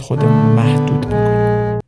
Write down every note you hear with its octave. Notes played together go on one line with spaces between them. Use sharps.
D3 A3
D3 B3
A#1 G#3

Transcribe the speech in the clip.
خودمون رو محدود بکنیم؟